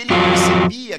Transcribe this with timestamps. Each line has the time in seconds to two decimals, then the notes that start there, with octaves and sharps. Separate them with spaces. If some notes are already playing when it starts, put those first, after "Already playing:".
0.10 F2 F#3 F4